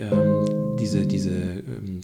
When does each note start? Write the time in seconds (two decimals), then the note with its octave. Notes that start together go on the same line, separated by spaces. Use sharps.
0.12 D#3 G#3 C5
0.88 D3 G3 A#3